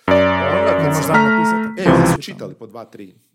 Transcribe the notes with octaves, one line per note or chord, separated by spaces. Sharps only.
F#2 D5
A3 A#5 F6 B6
C#2 C3 E3 F3